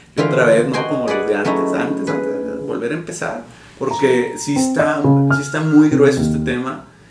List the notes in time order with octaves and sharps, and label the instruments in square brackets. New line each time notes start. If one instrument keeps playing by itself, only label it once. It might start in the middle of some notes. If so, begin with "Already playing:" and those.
[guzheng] D3 E3 F4 G4 F5
F#4 C5 D#5 G5 G#5 C6
G#4 B4 D5 F#5
F#3 A3 C#4 D#4 E4
G#4 B4
[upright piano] A#5
C4
D#5
C#3
F6
C3
D#2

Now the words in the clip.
Y otra vez, ¿no? Como los de antes, antes, antes, antes, volver a empezar. Porque sí, está, sí está muy grueso este tema.